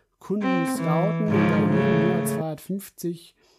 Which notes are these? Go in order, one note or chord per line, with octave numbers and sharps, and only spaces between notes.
C4
E3
G#2 C#3 F3
C#3 A3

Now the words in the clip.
Kunden scouten und da jeden Monat 250